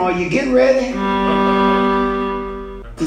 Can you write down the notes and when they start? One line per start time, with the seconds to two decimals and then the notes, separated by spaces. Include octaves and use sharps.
0.93 G3 B3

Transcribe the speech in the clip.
are you getting ready to